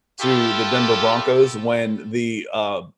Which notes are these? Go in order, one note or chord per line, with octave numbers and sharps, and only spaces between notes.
E4 F4 G4 A4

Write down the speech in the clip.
to the Denver Broncos when the uh,